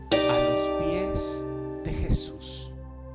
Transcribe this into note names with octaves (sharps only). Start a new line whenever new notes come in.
D#4 G4 D5